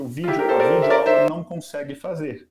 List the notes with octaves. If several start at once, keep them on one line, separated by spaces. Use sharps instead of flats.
F4
E4 G4
G4 A#4
A4 C5
A#4 D5
E5
A#4 D5
C5 E5